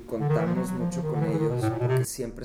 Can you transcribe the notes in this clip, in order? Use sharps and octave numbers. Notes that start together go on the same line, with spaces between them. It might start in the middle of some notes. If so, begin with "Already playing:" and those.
D3
D#3
E3
F3
F#3
F#3
F3
F3
D#3
D3
E3
D#3
E3
D#3
B2
A2
A#2
B2
C3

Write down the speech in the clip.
contamos mucho con ellos porque siempre